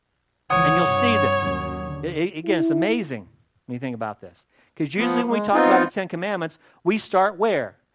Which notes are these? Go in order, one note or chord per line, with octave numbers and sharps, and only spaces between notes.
C#2 E3 F3 C#5 F#5 D#6 G#6
G2 C3
D#2 F#3 C#4
D3
E4
F3 B3
G#3
B3 C4 D#4 F4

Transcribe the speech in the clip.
and you'll see this. It, it, again, it's amazing when you think about this. Because usually when we talk about the Ten Commandments, we start where?